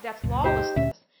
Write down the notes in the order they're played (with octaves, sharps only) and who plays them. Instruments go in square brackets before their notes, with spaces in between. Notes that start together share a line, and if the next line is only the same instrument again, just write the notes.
[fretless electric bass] C#2 F#2 A#2
[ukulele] D#4 G4 C5
[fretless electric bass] D2 A#2 C#4 [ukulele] E5